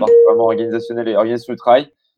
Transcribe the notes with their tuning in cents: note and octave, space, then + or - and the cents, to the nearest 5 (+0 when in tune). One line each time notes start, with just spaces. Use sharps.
A#4 +5